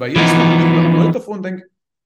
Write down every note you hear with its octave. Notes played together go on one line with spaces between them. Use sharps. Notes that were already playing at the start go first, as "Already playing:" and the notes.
E3 F3 B3 D#4